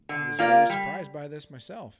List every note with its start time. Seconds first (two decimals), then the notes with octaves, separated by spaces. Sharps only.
0.09 D3
0.39 A#3 F4 D5
0.70 G3